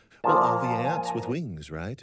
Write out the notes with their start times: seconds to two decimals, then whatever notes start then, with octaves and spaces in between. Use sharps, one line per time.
0.24 A#2 F3 A#3 A5
0.45 A#5
0.64 A5
0.85 G#5
1.06 A#5